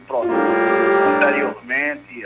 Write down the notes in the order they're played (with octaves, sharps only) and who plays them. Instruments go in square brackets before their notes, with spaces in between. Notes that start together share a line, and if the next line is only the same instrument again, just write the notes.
[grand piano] F4
[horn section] A2 G3 A#3 [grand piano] E4
[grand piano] F4
G4
F4
G4
D4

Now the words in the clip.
produto anteriormente